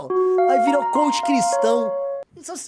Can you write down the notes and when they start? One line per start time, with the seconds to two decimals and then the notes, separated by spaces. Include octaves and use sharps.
0.10 F#4
0.38 F5
0.67 A#5
0.82 A#5
0.95 C6
1.23 F5
1.53 C#5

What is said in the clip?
Ô! Aí virou coach cristão. Só,